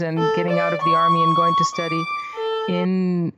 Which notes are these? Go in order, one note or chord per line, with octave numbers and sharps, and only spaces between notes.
A4
D5
C#6
D6
A4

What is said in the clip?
and getting out of the army and going to study in